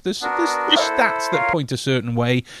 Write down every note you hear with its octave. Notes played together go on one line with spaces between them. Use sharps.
B3 D4 F#4 A#4
E4 A4 C5
F4 A#4 C#5 F5